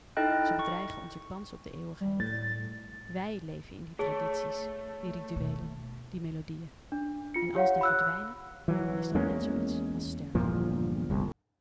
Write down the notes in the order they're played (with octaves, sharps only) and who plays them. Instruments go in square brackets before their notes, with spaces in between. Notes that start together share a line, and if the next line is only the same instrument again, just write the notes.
[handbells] D#4 E4 A4 D#5 G5 F#6
C#6
[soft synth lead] G3
[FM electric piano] A2 [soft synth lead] A6
[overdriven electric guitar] A3 [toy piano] G#4 [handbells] C#5 A5
[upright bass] D#2 B2
[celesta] D4
F4 C#7
G4 C#5 F5 F#5
B5 E6 F#6
[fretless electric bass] E3 F#3
E2 G#3 A#3 C#4
G1 E2 A#2 F3
G1 C2